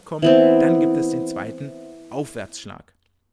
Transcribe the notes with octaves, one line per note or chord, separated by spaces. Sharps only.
E3 B3 C4